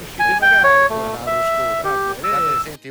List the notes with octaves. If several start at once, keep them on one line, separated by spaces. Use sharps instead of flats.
G#5
G5
C#5
A3
E5
G4
E6